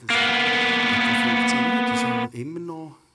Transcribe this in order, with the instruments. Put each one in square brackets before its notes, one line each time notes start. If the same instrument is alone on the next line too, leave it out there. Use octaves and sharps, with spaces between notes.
[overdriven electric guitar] A#3 B3